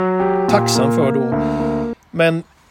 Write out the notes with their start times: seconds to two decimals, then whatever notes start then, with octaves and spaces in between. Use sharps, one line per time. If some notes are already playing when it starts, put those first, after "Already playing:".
Already playing: F#3
0.20 G4
0.48 A#2
0.75 A#3
1.03 A#3
1.32 D2
1.60 A#3